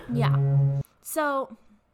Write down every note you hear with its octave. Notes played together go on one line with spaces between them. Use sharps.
C#3